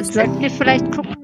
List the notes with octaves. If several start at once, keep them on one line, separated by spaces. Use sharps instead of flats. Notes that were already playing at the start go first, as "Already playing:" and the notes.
Already playing: E4
E2 C3 G3
E2 C3 G3 E4
E4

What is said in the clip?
dann sollten wir vielleicht gucken,